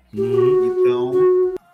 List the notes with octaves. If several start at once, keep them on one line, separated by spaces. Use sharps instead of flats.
G4
F#4
F#4